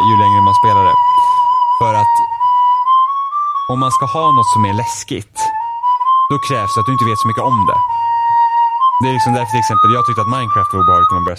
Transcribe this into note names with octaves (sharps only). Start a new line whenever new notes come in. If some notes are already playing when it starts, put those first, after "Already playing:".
Already playing: B5
A#5
A#5
B5
C6
C#6
D6
C#6
D6
C6
C#6
C#6
C6
B5
A#5
A5
A5
A#5
B5
B5
C6
C#6
B5
C6
B5
C6
B5
A#5
C6
B5
A#5
A5
G#5
A#5
A5
D#6
D6
C#6
D6
D6
D#6
C#6